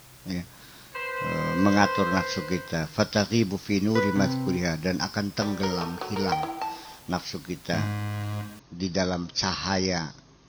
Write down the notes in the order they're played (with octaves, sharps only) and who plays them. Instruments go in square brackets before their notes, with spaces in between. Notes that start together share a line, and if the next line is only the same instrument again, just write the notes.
[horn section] B4 C5
[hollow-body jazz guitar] B4
C3
[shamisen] G3
A#4
A3
F#3
A#4
G5
E4
A5
[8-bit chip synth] G#2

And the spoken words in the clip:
ya, e, mengatur nafsu kita fataghibu fi nuri madhkuriha dan akan tenggelam hilang nafsu kita di dalam cahaya